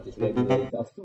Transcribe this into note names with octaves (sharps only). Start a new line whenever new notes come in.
A#2
B2
C3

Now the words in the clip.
disilai nilai satu